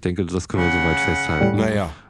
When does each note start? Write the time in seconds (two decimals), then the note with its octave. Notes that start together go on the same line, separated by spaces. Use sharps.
0.55 C#3 F#5
1.41 D#2 A2 G3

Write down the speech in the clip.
denke, das können wir soweit festhalten. Naja,